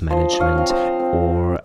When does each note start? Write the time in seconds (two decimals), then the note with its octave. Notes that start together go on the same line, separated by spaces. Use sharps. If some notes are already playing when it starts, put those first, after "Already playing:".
0.10 F3 C5 D#5
0.33 D#5
0.40 C#5 F5
0.55 C4 F5
0.70 C5 D#5
0.99 C4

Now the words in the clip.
management or